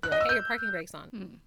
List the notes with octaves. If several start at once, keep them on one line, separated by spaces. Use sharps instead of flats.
F#6
D#5
E6
G6